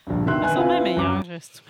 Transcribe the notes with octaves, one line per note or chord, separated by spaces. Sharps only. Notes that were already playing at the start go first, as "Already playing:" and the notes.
A#1 G2
B2 D#3 E5 C6 F#6
B4 G#5 F#6
C4 E4 F4 B4 F5 G#5
F#2 A#5 D6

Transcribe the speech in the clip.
Ils sont Hmm. bien meilleurs, euh.